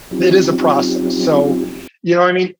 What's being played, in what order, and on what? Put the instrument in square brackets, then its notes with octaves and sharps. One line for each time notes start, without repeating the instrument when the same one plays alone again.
[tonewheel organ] F#3 C4 C#4 D#4 F4 G4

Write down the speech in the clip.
it is a process. So you know i mean?